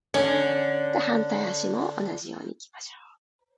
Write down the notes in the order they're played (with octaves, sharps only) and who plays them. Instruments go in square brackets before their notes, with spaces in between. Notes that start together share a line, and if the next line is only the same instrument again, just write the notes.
[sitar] D3 [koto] C#4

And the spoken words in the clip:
で、反対足も同じように行きましょ